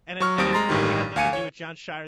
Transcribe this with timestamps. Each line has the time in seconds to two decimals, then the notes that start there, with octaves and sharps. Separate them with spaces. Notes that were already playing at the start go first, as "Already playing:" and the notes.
0.20 F#3 C#6 F6
0.38 D#2 G3 C4 D#6 A#6 D7
0.53 G#3 A#5 C6 A6
0.69 A1 G2 D#3 G3
1.16 D2 F5 G#5 C#7 D#7
1.33 C#5